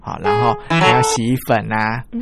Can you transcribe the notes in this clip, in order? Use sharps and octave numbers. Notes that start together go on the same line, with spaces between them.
G#4
E3
F#3 A4